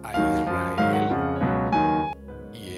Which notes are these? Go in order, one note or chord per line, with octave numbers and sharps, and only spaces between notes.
D#2 D#3 F#3 F5
F#2 F3
G#2 D#3 F#3 F5
F#5
F2 C#3 F3
C#2 B2 F#3
D#2 D#3 F#3 G#5